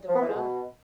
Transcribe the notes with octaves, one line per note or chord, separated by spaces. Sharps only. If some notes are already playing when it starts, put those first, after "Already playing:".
F3
B3
E3
G#3
B2